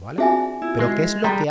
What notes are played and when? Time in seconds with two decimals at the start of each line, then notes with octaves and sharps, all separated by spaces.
0.18 C4 D4 F4 F#4 G#4 E5 G#5
0.62 E4
0.80 G#3
1.24 G3 G4 G#4 A5 A#5 C6 F#6